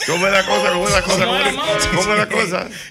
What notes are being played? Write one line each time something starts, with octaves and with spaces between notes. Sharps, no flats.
C5 G#5
E3 G#3